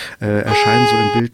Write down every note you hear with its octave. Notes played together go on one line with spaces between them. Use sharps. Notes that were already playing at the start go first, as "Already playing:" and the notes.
G#4